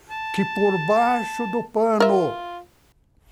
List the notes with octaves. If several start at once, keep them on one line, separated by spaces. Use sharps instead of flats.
A5
F4 A#4 E5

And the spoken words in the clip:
que por baixo do pano,